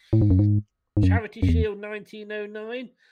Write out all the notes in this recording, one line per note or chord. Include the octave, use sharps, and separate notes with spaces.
A2
G#2
F#2
G#2
G#2
F#2
F#2
E2